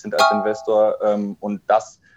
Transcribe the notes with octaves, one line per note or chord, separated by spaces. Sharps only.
E5 G5 G#5 C#6 D#6 F6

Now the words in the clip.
sind als Investor ähm, und das